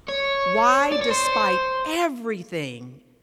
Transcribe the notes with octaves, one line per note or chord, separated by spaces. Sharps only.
C#5
D5
C#5
C5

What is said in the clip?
why, despite everything